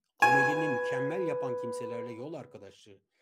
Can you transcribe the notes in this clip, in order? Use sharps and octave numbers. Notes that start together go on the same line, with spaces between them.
B4 G#5